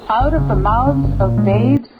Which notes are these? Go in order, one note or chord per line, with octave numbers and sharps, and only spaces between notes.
G1
C#3
G1
G1
C#3
G1
A#2
G#3
A#2